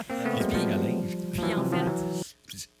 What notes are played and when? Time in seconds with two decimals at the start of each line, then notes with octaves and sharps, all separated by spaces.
0.10 A#3 C4
0.25 A3 B3
0.40 F#3 G#3
0.54 F3 G3
1.38 F3
1.43 E3 F#3
1.57 C3
1.72 D#3 F3
1.87 E3 F#3